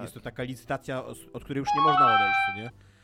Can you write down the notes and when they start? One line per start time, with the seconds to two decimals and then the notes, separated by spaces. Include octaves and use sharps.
1.68 G#5
1.77 C#6
1.87 F#5
1.97 E6
2.07 G5